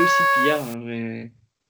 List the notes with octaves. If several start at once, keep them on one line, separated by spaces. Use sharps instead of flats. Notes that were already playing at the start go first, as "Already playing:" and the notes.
Already playing: C#5